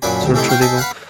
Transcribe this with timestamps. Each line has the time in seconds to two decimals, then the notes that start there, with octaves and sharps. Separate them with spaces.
0.02 F#2 A#2 D4 B4 G#5
0.22 D2 C3
0.34 C3 E3 A3 D#4 E4 C6
0.48 C5 F5 G5 C#6
0.61 C5 D#5 E5 G#5 A5
0.77 B4 F5 F#5